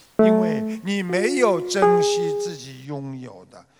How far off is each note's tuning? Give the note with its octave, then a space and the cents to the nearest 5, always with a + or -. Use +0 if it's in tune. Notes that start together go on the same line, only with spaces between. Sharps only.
A3 -15
F4 +45
G#4 -20